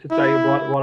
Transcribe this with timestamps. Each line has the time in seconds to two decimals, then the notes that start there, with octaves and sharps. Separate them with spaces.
0.11 E4